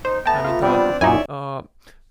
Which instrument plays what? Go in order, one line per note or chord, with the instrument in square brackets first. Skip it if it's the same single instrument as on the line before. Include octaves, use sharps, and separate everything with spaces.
[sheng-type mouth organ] D#4 [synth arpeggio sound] C5
[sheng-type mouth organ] A3 B3 A#5 [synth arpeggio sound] G5 A5
[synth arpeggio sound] F4
[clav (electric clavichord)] G3 B3 [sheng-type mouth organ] C4 D4 D5
[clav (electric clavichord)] F#2 A#2 [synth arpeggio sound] D#4 E4 G#5 [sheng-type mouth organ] C#5 D5 E5